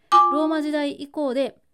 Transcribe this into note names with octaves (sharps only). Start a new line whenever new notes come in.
F4 G#5 D6